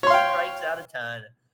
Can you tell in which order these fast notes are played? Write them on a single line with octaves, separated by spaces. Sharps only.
C#5 C6 F5 G5